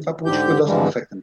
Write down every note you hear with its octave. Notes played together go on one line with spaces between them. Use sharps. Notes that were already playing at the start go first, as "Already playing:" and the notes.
G#2 D3 G4 G6
G2 D3 E3 F3 G3 G#3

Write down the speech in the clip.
това получихме доста дефектен